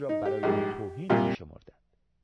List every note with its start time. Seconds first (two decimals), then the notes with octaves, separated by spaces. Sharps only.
0.09 D#4
0.25 G4
0.43 A#1 G#2 G3
1.10 C2 A#2 G3 F4